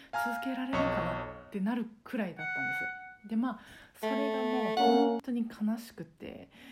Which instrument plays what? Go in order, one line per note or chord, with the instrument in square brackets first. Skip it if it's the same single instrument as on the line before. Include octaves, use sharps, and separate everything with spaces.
[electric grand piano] F5 G#5 A#5 F6
B1 F2 C#5 D#5 C#6
[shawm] F#5
[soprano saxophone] A3
[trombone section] A#3 C#4 A#4 [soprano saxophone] F#5